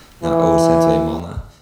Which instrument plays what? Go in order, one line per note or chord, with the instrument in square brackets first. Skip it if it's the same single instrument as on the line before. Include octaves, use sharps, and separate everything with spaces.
[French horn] E3